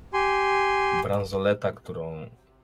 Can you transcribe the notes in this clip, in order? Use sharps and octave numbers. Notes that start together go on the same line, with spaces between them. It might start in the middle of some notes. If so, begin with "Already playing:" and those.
G4 G#5 C6